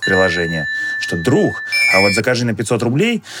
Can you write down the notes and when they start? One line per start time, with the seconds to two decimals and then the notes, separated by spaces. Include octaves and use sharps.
0.02 A6
1.72 D7
1.82 C#7
1.91 B6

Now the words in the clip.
приложение, что друг, а вот закажи на 500 рублей,